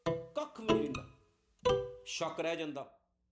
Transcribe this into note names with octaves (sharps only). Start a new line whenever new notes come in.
E3
A2 E4 G#4
D#6
G4 B4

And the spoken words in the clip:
ਕੱਖ ਵੀ ਨਹੀਂ ਰਹਿੰਦਾ। ਸ਼ੱਕ ਰਹਿ ਜਾਂਦਾ।